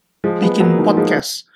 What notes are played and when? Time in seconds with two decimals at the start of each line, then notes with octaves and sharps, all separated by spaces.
0.24 F3 G#3
0.42 G#3 B3
0.60 F#3 A#3
0.79 D#3 F#3
0.97 F3 G#3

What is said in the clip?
bikin podcast.